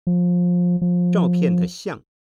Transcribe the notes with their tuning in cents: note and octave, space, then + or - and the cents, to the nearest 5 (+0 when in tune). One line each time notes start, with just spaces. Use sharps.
F3 +20
F3 +20